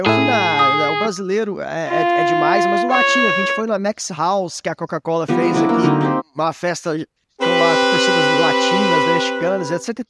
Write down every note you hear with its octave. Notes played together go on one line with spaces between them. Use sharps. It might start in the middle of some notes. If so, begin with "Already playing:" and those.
A2 G#4 E5
D#6
F4
C#5
F3 G3 B3
G#3
F#3 D4 E4 F#4
A#3
D3 F#3 C4 D#4
C4 G4 C5
C4 G4 B4